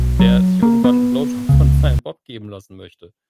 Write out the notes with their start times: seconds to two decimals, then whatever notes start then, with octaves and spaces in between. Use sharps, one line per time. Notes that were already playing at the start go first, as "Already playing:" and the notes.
Already playing: B1 B2
0.20 F#3
0.62 A#3
0.84 B3
1.49 C#2 C#3